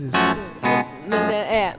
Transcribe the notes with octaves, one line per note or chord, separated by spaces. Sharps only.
F#2 F3 A3 C#4 F#4
C#2 B2 G#3 B3
F#2 F3 G#3